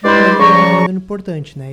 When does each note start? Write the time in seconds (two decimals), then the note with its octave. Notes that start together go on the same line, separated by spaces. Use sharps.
0.05 G2 G#3 E4 C5 D5 C6
0.39 C#3 F3 D5 A#5 C#6